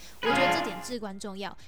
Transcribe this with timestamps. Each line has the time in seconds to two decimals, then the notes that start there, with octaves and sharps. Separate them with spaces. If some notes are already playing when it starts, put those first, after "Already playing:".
0.23 B4
0.26 G#4
0.30 C#4
0.33 F4
0.36 D4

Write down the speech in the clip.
我觉得这点至关重要。